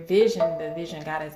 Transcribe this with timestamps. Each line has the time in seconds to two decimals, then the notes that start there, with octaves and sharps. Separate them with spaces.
0.21 A#4
0.40 E5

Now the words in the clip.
vision the vision god has